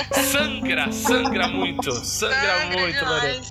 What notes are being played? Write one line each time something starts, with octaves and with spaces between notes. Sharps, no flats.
C#5
C#4 C5
A3
C4
A3
C4 A#4
A3
C#4